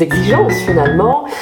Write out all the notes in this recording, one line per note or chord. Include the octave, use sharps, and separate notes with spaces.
C2 A6
A#2 A#6
F#3 B6
C2 A#6
E2 G#6